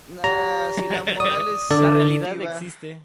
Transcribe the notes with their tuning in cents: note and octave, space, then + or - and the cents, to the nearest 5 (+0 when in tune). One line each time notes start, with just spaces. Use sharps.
G4 +0 C#5 +45 A#5 +0
D5 +0 D#6 +0
D3 +0 A4 +30 D5 +0